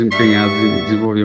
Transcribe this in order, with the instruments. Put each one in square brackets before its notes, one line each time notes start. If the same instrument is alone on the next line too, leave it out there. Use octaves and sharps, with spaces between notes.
[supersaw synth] G2 E5 A6 [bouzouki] G3 F#4 [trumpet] C#6 [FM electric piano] B6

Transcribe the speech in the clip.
empenhados em desenvolver